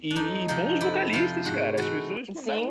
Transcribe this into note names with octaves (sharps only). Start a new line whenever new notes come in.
D4
F2 D#4
C3 F3 D#4
F2 E4
C3 F3 F4
G#2 F#4
E3 A3 F#4